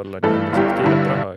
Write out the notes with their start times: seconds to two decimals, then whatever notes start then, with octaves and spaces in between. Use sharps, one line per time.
0.23 G2 E3 A3 E4 A4
0.53 G1 G2 G3 E4 G4
0.83 G2 D3 G3 E4